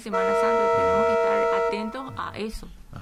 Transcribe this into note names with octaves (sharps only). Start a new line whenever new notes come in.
A#4 E5